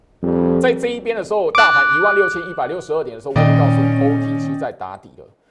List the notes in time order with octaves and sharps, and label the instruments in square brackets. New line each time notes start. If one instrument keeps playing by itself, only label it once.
[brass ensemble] F2 G3
[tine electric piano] D6 F#6
[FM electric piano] A#2 D#3 [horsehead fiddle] C#4 [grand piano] D5 D#5 G5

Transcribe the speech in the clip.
在这一边的时候，大盘一万六千一百六十二点的时候，我已经告诉你，OTC 在打底了。